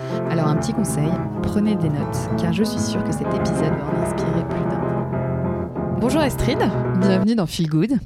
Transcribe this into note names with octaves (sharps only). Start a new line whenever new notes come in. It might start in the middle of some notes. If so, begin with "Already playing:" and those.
Already playing: C3
F3 A3
C3
F3 A3
D2
C3 E3
D2
C3 E3
G#2
F3 G#3
G#2
F3 G#3
B1
A2 E3 A3
B1
A2 E3 A3
A2
G#3 B3
A2
G#3 B3
D2
C3 F3 G#3 C4
D2
C3 F3 G#3 C4
C2
C3 F3 G#3
C2
C3 F3 G#3
E2
C3 F3 G#3
E2
C3 F3 G#3
F1
F2 C3 F3 G#3
F1
F2 C3 F3 G#3
E1
D2 C3 F3 G#3
E1
D2 C3 F3 G#3
C2
B2 G#3
C2
B2 G#3
B2
A3 E4 B4